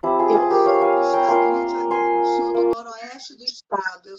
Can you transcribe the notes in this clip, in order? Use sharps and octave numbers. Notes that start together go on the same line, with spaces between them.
F3 C4 E4 G4
F4 G#4
F4 G#4
G4 A#4
C#5 F5
F5 G#5
G5 A#5
A#3 F4 G#5 C6
G#5 C6
A#3 F4